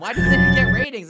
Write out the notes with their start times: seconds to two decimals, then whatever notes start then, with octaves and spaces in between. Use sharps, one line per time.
0.17 E1 F#2 F3 A6